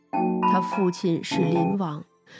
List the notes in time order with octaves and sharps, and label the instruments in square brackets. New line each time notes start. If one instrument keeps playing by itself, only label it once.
[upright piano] F#3 A#3 D#4 [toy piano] G5 A5
[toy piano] A5 B5
G#5 A#5
[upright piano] C#3 E3 G#3 [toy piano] A5
[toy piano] G#5
G5 A5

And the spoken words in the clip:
他父亲是林王，